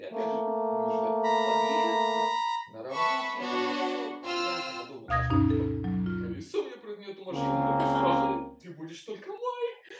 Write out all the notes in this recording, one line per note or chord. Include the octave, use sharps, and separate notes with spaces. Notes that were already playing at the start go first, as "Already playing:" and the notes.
A3 A#3
A#5 B5
B4 E5 A5 B5 C#6
B3 D4 F#4 C#5 F#5
C4 F4 C5 E6 F6
D2 B2 F5 D#6 G#6 A#6
G2 C#4 D#4
A4
F#3
F4
C#2 C#3 A#3 C4